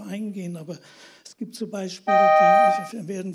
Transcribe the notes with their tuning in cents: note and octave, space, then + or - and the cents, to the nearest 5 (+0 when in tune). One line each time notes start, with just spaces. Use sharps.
D#5 +0 G5 +0